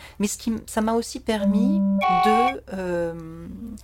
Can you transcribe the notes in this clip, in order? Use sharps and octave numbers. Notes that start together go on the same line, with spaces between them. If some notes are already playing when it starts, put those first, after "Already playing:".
G3
F#5 G5 C#6